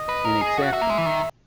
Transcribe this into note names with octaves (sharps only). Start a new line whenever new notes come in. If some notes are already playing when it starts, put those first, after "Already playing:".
Already playing: D#5
B4
A#4
G#4
F#4
F#5
F#4 E5
A#3
G#3
E3
D#3